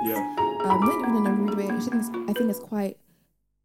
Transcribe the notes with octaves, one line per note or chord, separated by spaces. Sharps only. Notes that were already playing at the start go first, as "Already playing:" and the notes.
Already playing: G#5
D4
G#4 A#5
G#4
B5
G#4 D6
A#3
A#3
G#4
A#3
A#3
F4
B4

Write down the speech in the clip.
yeah, um, not even in a rude way. I think it's, I think it's quite